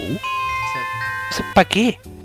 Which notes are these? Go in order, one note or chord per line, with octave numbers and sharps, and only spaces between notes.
C6 D#7
C7
A5
A6
G6 A#6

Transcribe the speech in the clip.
Sí. Entonces, ¿para qué?